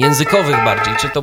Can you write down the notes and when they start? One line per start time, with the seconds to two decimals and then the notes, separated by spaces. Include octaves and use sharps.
0.02 A4
0.26 G#4 E5
0.53 G#4 A4 G5
0.77 G#4 E5
0.95 A5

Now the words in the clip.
językowych bardziej? Czy to